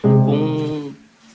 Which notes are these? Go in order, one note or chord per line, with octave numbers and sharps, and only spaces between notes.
C3 G#3